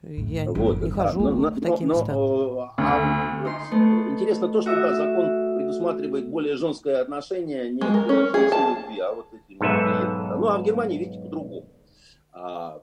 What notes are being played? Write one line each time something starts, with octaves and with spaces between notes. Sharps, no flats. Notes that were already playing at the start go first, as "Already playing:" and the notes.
A2
G1
F3
A3
A2
D2
D#4 C6
A3 B3
F#4 E5 D#6
G#3
A#4
C#4
G#4
A5
B1 G#2 A4 B4 E5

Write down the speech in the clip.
я вот, не хожу но, в такие но, места. Но, а интересно то, что да, закон предусматривает более женское отношение не к жрицам любви, а вот этим клиентам. Да. Ну а в Германии, видите, по-другому. А,